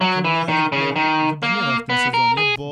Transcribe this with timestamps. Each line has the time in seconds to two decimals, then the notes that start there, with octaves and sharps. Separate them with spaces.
0.01 F#3
0.25 E3
0.48 D#3
0.72 C#3
0.96 D#3
1.43 A#3
1.90 B3
2.14 A#4
2.37 G#4